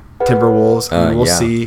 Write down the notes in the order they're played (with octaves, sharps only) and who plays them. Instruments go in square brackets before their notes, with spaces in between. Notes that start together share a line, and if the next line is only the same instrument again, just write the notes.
[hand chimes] G#4 B4 F#5